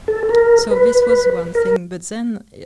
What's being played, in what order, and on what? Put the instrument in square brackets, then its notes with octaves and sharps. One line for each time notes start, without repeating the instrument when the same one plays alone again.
[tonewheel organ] A4
A#4
B4
A#4